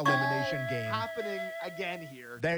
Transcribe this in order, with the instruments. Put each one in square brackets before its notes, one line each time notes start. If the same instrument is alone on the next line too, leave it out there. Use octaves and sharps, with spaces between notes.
[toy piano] D4 C#6 [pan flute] E5 [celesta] G#6